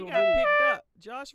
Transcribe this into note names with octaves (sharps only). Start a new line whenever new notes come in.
E5
D5